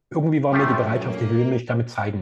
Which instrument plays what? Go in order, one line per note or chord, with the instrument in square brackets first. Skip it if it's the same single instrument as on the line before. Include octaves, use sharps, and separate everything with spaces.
[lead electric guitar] F#2 [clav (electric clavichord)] A3 F4 G4
[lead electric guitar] A#3